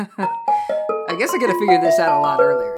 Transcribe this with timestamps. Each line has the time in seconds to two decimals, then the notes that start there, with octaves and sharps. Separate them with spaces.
0.23 A#5
0.48 G#5
0.69 D#5
0.89 A4
1.09 C#6
1.29 C6
1.47 F4
1.68 F#5
1.85 E5
2.07 A5
2.24 D6
2.39 B4